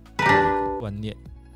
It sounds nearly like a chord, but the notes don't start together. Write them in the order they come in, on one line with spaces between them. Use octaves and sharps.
B4 A#4 G4 D4